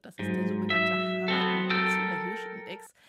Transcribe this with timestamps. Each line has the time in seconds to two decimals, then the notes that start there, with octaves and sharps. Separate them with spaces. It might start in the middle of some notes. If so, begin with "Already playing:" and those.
0.19 G#2 F#3
0.70 E5
1.28 B3 C4 A4
1.70 A4 A#4 G5